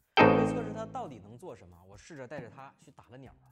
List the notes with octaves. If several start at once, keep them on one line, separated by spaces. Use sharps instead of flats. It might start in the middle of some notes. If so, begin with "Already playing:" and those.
A1 C4 D#4 G#4 A4 G5